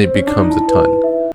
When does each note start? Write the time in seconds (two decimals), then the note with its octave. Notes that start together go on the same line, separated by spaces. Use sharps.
0.04 C4
0.15 C#4
0.27 D4
0.38 D#4
0.49 E4 A5
0.68 B4
0.86 B4
1.04 E5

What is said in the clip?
it becomes a ton,